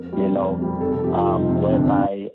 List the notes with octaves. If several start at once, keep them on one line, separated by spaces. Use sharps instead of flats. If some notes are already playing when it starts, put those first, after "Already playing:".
Already playing: F2 A#4
C3 G3
F2
C3 G3
F1 A4
A4
F2 C3 G4
F4
F1 D#4
F2 C3 C4
C4
G1 D4
D4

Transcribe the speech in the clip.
you know, um, whereby